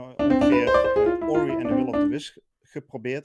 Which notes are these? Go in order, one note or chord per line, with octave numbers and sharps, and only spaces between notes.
D4
C4
D4
B4
C5
D5
C5
G#4
F4
E4
F4
E4
D4
C4
D4